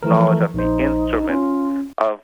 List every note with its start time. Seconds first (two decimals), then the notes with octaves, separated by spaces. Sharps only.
0.03 E3 F3 A3 A#4
0.54 A#1 D#4 C5
1.29 C#4 F4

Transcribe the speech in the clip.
knowledge as the instrument of